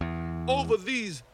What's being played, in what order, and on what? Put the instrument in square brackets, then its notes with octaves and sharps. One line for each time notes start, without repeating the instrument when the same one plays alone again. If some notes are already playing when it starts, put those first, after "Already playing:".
[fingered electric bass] E2